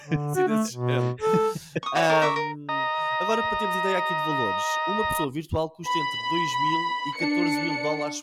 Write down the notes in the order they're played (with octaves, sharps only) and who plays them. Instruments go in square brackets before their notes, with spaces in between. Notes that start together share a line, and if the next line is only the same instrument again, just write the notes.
[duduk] D3
F#4
A3
B2
A4
[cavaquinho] C#6 D#6
F#4 B4 C#5 D5
A4 A#4 C#5 D6
A#4 E5 C#6 D6
A#4
[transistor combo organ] D#5 A#5
[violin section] B5
D4 C#7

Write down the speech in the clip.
assim desse género. Ahm, agora, para termos ideia aqui de valores, uma pessoa virtual custa entre 2 mil e 14 mil dólares